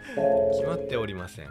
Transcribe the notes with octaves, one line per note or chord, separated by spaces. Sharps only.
C#3 F3 A3